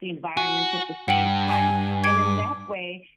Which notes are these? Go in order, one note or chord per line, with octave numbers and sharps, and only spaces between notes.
F#4 G#5
G2 F#5 G5 F#7
G#5
D6 G#6 D7